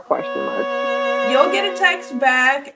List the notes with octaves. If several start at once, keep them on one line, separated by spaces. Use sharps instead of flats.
B3 C#5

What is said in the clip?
question mark. You'll get a text back